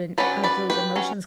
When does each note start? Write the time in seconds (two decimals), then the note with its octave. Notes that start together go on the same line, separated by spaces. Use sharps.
0.18 F#3 C#4 B4 D5
0.44 B4 D5
0.70 G4 B4
0.95 F#3 C#4